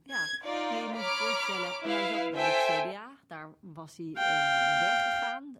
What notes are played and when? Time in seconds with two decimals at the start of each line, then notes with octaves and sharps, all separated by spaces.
0.12 G#6
0.45 D#4 F4 D5
0.95 C#5 A#5 B5 D6 F6
1.82 E4 B4 F5
2.35 A4 C5 E5 G5 G#5
4.18 F5 G5